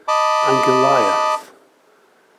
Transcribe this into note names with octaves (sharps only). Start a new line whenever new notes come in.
D#5 A5 B5 D6